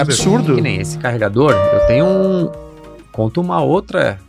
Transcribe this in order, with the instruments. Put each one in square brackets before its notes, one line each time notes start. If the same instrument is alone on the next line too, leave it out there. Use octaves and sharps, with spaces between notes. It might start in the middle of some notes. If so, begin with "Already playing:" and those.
[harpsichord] A#2 D#3 A#3 D#4 D#6
[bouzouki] D#3 D5